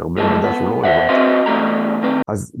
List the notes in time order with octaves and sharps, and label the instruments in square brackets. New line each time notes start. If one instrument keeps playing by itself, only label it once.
[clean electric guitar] A2 F3 G#3 A#3 A4
B3
C5 E5 F#5
C4 F#4 B4 D#5 F5 C6
E2 G#2 G3 A3 A#5
D#3 C4 B4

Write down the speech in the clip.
הרבה מידע שהוא לא רלוונטי. אז